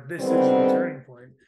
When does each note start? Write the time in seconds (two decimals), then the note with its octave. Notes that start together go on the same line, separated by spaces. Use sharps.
0.20 D3 D#3 G3 B3 C4